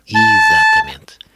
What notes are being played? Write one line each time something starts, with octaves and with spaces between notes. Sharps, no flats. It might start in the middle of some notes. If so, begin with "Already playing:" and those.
A5